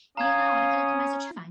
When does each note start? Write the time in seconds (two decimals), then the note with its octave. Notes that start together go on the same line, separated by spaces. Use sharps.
0.17 C#4 F5 A#5 D#6 G#6